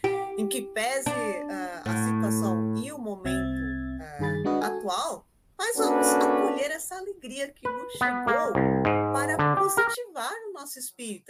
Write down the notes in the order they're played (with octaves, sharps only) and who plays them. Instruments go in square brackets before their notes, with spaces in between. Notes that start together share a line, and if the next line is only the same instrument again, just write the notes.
[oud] G4
D4
A2
[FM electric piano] C2 C4 E5 G#6 A6
G2 D#3 G#4 B5 A6
G#3 D4 F#4 B4 D#5 F#5
F#4 A4 G#5
[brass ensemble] A#3 C#4 D4 F#4 A4 B4
[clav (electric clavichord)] B4
B3
A#3
C2
G#2
D3
G4
A#4